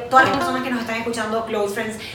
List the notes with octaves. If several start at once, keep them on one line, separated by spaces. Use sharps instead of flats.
E4
G3
C#4
F4